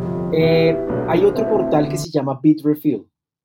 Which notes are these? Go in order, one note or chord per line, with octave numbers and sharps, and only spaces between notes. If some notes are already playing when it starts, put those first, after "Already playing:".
Already playing: G1 F2 C3
B2 B3 E4 G4
B1 B2 B3 D4
B2 A3 C4 E4
D3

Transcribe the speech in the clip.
Eh, hay otro portal que se llama Bitrefill.